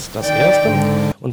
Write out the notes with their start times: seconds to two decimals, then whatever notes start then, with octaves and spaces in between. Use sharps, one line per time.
0.22 D#3 D5 G5
0.66 G#2 D3